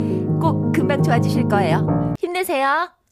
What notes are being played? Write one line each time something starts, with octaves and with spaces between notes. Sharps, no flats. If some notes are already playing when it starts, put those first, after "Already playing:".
Already playing: G#2 D#3 A#3
F#3
D#3
G#2
A#3
F#3
D#3
G#2
A#3
F#3
D#3
A#1